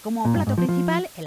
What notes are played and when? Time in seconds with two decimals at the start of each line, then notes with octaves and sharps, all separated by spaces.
0.25 A#2
0.36 G2
0.47 G#2
0.58 F3
0.69 F3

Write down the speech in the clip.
como plato principal, el